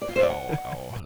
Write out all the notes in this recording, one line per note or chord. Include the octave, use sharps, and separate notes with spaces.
D5
F4
C5
D5
F#5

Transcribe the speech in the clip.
Ja, ja.